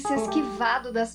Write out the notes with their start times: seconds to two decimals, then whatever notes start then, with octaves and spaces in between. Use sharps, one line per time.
0.05 G#4
0.16 A3
0.28 G4